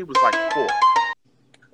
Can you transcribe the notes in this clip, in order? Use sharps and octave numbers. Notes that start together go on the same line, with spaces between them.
C5
E4
A5
G#5
C6
A#5